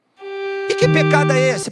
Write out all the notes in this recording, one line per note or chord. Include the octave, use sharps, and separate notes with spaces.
G4
D#3